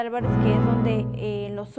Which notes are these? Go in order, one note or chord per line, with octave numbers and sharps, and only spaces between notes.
B1 A2 G#3 B3